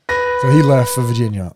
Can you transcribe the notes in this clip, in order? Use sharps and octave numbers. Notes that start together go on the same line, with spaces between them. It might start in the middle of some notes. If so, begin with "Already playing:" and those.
B4 A#6